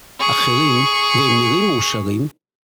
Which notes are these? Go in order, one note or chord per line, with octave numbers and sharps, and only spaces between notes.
G#4 C#6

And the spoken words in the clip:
אחרים והם נראים מאושרים,